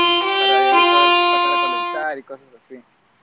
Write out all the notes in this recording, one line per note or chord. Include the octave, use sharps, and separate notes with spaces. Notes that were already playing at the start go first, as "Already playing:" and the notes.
Already playing: F4
G4
F4